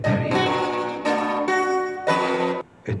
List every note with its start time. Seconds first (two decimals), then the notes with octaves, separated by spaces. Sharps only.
0.04 D4 D#5
0.31 G2 F#4
0.46 A#2
1.05 B2 A3 D4
1.48 F#4
2.07 F2 B4 D#5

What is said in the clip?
terrible. Es